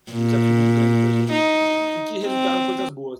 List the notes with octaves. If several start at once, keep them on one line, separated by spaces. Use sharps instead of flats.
A#2
D#4
C4